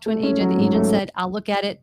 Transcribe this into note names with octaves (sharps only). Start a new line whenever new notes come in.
A3
C#4
F#3
G#2
A3